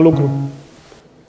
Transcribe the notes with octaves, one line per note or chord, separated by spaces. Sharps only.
C#3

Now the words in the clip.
lucru.